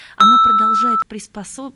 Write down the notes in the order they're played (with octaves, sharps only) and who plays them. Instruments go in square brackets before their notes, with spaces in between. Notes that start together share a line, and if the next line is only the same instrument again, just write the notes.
[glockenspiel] E6